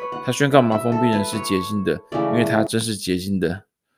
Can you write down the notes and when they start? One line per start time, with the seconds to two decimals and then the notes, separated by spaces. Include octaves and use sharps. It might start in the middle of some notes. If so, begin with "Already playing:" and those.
Already playing: B4 C#5
0.12 F#5
0.52 E5
0.72 E5
0.92 A4
1.13 B4
1.33 C#5
2.12 C#3 E3 A3 D5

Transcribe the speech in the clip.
他宣告麻风病人是洁净的，因为他真是洁净的。